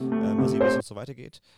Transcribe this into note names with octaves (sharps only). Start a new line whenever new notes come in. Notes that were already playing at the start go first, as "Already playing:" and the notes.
Already playing: C3 A3
A3
C3
C5